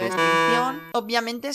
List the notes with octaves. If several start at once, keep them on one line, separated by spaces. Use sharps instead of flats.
A#2
F#3
E3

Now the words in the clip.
de extinción. Obviamente,